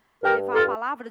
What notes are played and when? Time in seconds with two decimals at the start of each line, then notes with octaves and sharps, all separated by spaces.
0.22 G2 G4 A#4
0.53 F4 A4